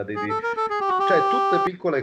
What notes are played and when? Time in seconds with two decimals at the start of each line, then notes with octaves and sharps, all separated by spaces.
0.16 G#4
0.29 A4
0.43 A#4
0.57 A4
0.70 G#4
0.80 G4
0.89 F#4
0.99 G4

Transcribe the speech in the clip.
eh, di, di cioè tutte piccole